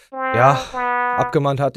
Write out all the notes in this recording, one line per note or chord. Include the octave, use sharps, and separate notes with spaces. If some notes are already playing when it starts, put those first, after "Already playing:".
C4
B3